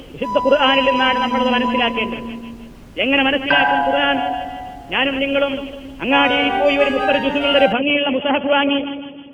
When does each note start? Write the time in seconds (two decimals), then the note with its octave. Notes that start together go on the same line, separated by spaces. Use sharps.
0.23 B5
1.04 A#3
3.50 F5 F#5 G#5 B5 G6
6.10 B3
6.24 F#5
6.36 A#3
6.48 G4
6.65 D6
6.78 G#4
6.99 G5
7.12 A#5
7.28 D4
7.40 F5
7.55 G5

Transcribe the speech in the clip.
വിശുദ്ധ ഖുർആാനിൽ നിന്നാണ് നമ്മളത് മനസ്സിലാക്കേണ്ടത്. എങ്ങനെ മനസ്സിലാക്കും ഖുർആൻ? ഞാനും നിങ്ങളും അങ്ങാടിയിൽ പോയി ഒരു മുപ്പത് ജുസുകളുടെ ഒരു ഭംഗിയുള്ള മുസഹഫ് വാങ്ങി.